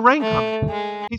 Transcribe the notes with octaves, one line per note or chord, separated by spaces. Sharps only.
A3
G#3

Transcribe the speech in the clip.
rain coming. He